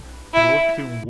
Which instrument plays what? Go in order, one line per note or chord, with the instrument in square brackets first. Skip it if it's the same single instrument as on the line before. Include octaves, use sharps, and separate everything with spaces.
[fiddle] E4